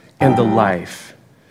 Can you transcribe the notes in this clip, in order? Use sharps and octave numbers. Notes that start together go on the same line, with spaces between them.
B1 G5
G3